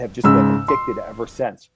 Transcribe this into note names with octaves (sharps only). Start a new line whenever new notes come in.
G#2 C#3 E6
C6